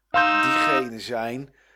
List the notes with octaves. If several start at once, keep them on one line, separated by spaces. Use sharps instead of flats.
D#4 F5 C6 E6 G6